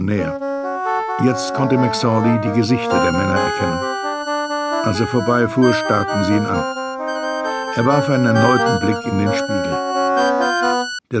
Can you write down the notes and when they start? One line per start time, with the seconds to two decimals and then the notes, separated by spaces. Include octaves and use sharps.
0.17 C#4
0.40 C#4
0.63 F#4
0.86 A4
1.08 F#4
1.31 C#4
1.54 A3
1.77 A4
1.99 A#3
2.22 D#4
2.44 A#3
2.67 A#3
2.90 C4 F6
3.13 C4
3.35 G#4 F#6
3.58 C4
3.81 G4
4.04 D4
4.26 D4
4.49 D4
4.72 E4
4.94 G#4
5.17 E4
5.40 E4
5.62 D#4 G6
5.85 G4
6.08 D#4 F#6
6.31 A#3
6.53 C4 F6
6.75 C4
6.99 D#4
7.07 G6
7.15 F#6
7.22 C4 G6
7.44 A4 G6
7.67 A4
7.89 C#4 F#6
8.12 C#4
8.35 G4 G6
8.58 A#3
8.65 F#6
8.80 A#3
8.91 F#6
8.95 F6
9.03 A#3
9.26 C#4 F#6
9.48 C#4
9.71 F#4
9.94 C#4
10.16 B3 G6
10.39 F4 G6
10.62 B3 F#6